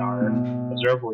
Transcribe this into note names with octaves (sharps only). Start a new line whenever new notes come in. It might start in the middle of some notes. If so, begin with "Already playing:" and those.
Already playing: B2
A2
B2